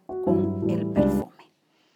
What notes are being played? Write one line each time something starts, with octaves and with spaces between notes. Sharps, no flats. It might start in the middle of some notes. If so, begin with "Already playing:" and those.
F#4
G2 F#3 E4
E4
A2 E3 G3
C#2 C#3 G3 D4